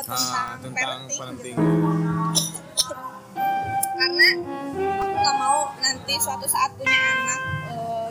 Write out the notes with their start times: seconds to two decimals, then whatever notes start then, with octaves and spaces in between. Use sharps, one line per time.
1.57 E3 G#3 D#4
3.37 G5
3.94 F4
4.45 C#4
4.77 G4
5.17 G#5
6.87 C5